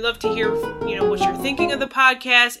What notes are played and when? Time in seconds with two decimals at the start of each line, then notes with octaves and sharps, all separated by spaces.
0.24 F2 A4
0.43 D#3 A#4
0.62 D#3 B4
0.81 F2 A#4
1.01 F#3 G#4
1.20 F2 G4
1.39 B2 F#4
1.59 G#3 F4